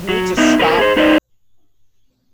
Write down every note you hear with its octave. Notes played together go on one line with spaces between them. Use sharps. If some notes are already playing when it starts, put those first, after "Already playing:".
F#3
B3 D#4 E4
F2 C#3 A#4 B4
G#4 C5
D#4 B4 C5 D5 D#5